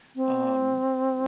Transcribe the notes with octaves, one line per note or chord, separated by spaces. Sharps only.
C4